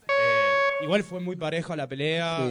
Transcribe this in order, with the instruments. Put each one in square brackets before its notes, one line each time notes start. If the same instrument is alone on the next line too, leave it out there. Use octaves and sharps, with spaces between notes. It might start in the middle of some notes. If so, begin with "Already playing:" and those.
[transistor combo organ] C#5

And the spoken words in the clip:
Eh, igual fue muy pareja la pelea.